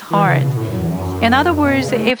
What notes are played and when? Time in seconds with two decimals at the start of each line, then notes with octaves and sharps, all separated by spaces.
0.11 E3
0.26 C#3
0.41 B2
0.56 A2
0.68 F#2
0.79 E2
0.91 F#2
1.64 B2
1.80 C#3
1.89 G#3
1.95 A3